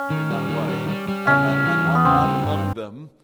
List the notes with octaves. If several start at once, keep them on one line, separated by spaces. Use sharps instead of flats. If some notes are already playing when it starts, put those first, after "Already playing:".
Already playing: C#4
D#3
G3
D#3
G3
G3
G3
C#3 C#4
G3
E3
E2
B3
C#3 C4
G3
G2